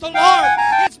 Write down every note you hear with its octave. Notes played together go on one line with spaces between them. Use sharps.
F5 G5
F#5 G#5
G#5 A#5
G5 A5